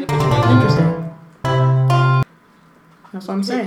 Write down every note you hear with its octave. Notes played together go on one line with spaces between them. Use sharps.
D3 A#3
C3 C4
A#2 D4
A2 F4
C3
D3
E3
C3 E4
F4